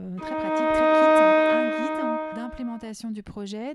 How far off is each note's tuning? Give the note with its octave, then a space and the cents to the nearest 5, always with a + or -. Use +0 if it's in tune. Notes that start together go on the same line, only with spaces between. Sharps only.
D#4 +5